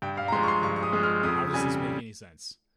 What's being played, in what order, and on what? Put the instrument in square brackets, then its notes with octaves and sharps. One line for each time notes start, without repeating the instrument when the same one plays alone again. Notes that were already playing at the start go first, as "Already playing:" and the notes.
[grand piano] G2 G5
F5
A#5
G#3 C6
F3
C#6
C6
G2 C#6
C#6
D#6
F3 G#3
F6
F2 D#6
C#3 G3 G#5